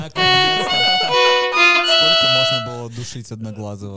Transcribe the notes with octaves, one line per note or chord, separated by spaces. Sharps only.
F#4
F#5
F#4 B4
F4 D#6
E5 F#6